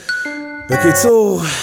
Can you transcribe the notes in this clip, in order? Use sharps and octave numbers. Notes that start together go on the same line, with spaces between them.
F#6
D4 C7
G2 F#4 C5 C#5 G5 B6